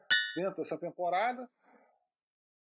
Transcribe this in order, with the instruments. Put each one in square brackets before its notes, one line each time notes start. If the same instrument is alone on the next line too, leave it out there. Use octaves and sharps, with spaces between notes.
[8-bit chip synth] F#6 A6 A#6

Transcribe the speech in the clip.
dentro dessa temporada.